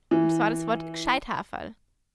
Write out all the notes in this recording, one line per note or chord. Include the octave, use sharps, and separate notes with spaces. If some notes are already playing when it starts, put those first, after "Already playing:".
E3